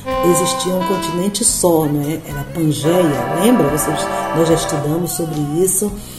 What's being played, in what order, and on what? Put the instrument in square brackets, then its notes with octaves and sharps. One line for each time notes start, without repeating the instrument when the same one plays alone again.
[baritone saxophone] C4
E4
[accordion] G3 A#3 E4 G4 C#5 D5